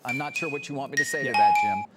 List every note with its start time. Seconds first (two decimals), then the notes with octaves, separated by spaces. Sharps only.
0.09 D7
0.36 D#7
0.97 A#6
1.34 G#5
1.55 D7